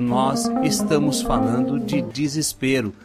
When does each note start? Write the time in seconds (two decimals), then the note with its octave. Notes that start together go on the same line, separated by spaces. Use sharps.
0.12 G#3
0.23 A#3
0.34 A#3
0.45 A#3
0.56 C4
0.68 G#3
0.79 G#3
0.90 G#3
1.02 C4
1.13 A#3
1.25 A#3
1.36 C4
1.47 A#3
1.58 C4
1.69 A#3
1.81 G#3
1.93 F3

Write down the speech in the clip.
nós estamos falando de desespero.